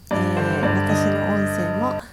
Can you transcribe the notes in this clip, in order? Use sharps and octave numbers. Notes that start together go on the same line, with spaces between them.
G2 D5
D3 C5
G2 D5
D3 D#5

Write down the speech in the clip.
えー、私の音声も、